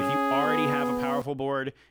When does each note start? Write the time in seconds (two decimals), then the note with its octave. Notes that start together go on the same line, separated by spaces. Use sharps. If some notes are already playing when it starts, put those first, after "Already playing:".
Already playing: C#4 G#4
0.44 B3